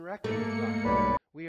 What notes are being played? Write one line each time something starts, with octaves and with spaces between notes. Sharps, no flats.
G#2 A3 A#3 C#7
B1 G3 B4 D5 B5